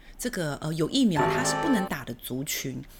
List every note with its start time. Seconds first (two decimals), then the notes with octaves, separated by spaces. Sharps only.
1.16 G#1 A5
1.42 C4 A4 D5